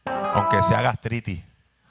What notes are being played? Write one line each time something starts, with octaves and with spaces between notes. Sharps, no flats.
C4
G3
G#4
E4